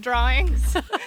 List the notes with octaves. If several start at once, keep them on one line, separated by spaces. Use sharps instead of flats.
A#1